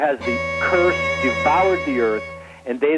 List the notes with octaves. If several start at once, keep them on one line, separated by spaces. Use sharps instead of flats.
E2 C#5